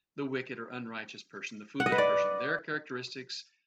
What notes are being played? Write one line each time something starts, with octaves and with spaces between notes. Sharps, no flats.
F#5
D#5
B4
D5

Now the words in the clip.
the wicked or unrighteous person, the foolish person, their characteristics